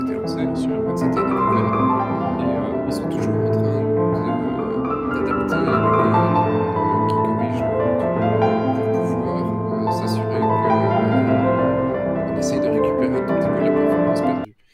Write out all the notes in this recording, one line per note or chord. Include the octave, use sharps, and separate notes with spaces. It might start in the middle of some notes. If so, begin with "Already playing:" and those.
Already playing: F2 C3 E6
A3
E3
C2
C3
A3
F3
C2
G3 E6
G3 D6
C6
A2
D6
A2 C6
D6
C3 C6
G3 A5
G5
E3
F5
E2
C3 D5
D2
G3 E5
D2
E3
A2
A3
A2
D3
A3
F3
D2
B2 F5
C2
A3 D6
C2
D6
D3 E6
E2
F6
G3
E6
E2
E3 F6
A2 D6
E6
A3 C6
D6
A2
F3 A5
G2
A5
A3
A5
G2
E3 B5
A2
B5
A3
A5
A2
B2 F5
E2
E5
A3 C5
D5
E2
F3 E5
A2
F5
A3
G5
A2
C3
A3
F3
E2
F3
A2
A3
A2
F3 A5
A2
A3
A2
A5
E3 B5
A2
G5
G3
F5
A2
C3 F5
C2 E5
F3 C5
C2 D5
C3 C5
G3
D5
E3
F2 E5
D3 D5
D2
D5
A3
D2 C5
C3
G3
E3 D5
D2
D3 E5
A3 D5
E5
F3 D5
D2 E5
C3 F5